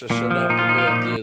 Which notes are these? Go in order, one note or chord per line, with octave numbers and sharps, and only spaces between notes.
A#2
F3
A#2 D#4
F4
F3 D#4
F4
A#2 D#4